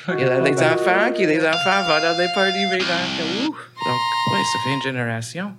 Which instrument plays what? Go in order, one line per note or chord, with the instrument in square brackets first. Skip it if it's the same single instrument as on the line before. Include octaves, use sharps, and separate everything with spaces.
[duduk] F#4 [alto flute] D#5
[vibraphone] F4 A#4 [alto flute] D#5
[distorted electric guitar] F5
C2
[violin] A#5 C6